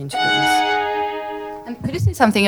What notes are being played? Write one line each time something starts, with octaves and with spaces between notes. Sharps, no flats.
D#4 G#4 F#5